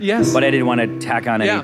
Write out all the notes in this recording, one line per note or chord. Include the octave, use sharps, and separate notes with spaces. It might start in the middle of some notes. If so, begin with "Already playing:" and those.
C3 D#3 E3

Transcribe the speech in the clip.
Yes. But I didn't want to tack on any Yeah.